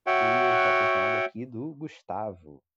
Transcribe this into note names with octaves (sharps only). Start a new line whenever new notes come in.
F#4 C#5 E5 F#5 G5